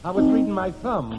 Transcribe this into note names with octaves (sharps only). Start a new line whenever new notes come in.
C4 D#4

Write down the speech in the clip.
I was reading my thumb.